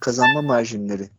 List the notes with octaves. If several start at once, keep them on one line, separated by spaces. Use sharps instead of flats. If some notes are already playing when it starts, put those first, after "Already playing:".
A5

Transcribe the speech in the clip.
kazanma marjinleri